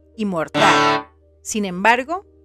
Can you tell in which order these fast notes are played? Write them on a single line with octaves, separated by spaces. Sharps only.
D3 A2 A3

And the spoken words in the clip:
y mortal. Sin embargo,